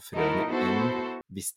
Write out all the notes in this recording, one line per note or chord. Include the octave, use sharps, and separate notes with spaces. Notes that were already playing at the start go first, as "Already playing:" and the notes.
G3 D#4 E4 F#4 A4 A#4
B3 E4 F#4 A4 C5